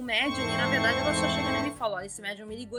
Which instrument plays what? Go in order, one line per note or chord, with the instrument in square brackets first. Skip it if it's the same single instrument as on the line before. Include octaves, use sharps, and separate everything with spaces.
[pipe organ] E2 G#2 A3 C4 C5 C#6